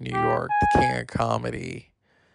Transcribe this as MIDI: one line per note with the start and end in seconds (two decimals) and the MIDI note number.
0.13 0.36 67
0.50 0.91 80